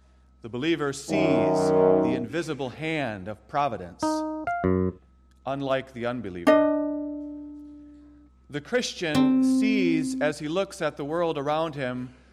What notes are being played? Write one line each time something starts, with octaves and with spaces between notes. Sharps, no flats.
F#2 D#3
D#4
F5
F#2
D4 D#5
C4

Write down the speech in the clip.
the believer sees the invisible hand of providence, unlike the unbeliever. The Christian sees, as he looks at the world around him,